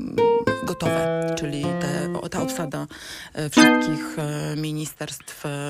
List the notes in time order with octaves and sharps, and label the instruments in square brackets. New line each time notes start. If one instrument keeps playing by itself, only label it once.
[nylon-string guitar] A#4
C5
E3
F3
C4
[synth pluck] B3 D#4 A5 D#6 G6 C7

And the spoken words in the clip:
gotowe czyli te, ta obsada wszystkich ministerstw